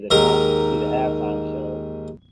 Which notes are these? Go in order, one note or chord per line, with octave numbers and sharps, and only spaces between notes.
D#2 G#2 A#4